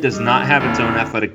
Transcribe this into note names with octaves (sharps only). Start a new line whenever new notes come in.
G3 D#4
F1 D#2 D3 C4 E4